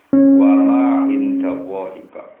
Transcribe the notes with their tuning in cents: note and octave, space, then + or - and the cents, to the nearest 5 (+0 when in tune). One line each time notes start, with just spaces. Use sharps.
C#4 -20